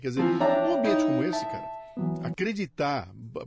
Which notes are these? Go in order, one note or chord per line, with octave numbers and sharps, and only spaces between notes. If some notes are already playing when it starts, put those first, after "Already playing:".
E3 F3 C4
D4 C#5 E5 G5 A#5
D#4 E4
E5 A5
E3 F#3 B3